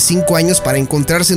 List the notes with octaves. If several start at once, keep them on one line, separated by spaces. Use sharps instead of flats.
D5
D5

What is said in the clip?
5 años para encontrarse